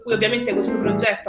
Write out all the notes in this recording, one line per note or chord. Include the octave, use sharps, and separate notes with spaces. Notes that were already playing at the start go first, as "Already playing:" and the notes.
C#3
B4
G3 A#3 C#4 F#4
A3 A#3 C4
A2 E3 G3 G#4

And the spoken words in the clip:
cui ovviamente questo progetto